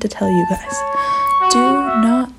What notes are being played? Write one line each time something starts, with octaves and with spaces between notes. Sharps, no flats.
A5
C#5
C#6
F#4
E5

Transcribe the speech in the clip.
to tell you guys do not